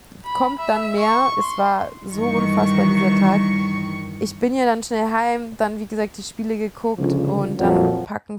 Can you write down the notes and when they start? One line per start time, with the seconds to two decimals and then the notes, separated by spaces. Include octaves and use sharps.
0.25 B5
0.59 E5
1.00 C#6
1.41 C6
2.11 G2 D#3 E3 C#6
6.98 C#2 D3 F3
7.59 F2 A#2 F3 F#3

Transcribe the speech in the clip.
kommt dann mehr. Es war so unfassbar dieser Tag ich bin ja dann schnell heim, dann wie gesagt die Spiele geguckt und dann packen